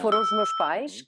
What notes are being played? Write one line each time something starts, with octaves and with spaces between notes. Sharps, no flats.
E6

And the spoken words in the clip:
Foram os meus pais Uhum.